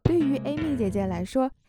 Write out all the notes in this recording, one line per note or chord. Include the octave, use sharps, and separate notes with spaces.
A2
C3 G#3 A#3
E2 A2